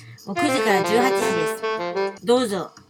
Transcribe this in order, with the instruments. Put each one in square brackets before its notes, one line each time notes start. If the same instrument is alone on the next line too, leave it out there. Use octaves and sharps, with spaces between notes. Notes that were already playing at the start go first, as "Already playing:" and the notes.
[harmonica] F4
C4
A3
G3
F3
G3
G3
C3 F3 A3
A3
F3
G3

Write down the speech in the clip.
もう9時から18時です。どうぞ